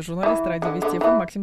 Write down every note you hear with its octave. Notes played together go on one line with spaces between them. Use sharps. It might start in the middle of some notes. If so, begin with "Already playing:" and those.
E3
D3
D3
E3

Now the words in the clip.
журналист радио Вести ФМ. Максим,